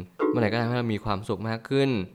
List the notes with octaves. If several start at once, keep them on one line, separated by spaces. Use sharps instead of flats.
D4 D#4 F#4 G#4 A4 B4